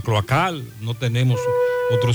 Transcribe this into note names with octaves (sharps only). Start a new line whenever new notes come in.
B4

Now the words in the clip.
cloacal, no tenemos otro